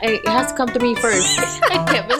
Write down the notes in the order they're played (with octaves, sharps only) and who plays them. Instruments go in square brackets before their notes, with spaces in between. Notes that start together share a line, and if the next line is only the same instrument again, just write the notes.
[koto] D5
E4
D4
F#4
B4
D5
D3
G4
F4
E3
F4